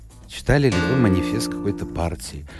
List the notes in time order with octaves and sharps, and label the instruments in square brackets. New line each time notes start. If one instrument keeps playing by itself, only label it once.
[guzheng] F3 A#3 D4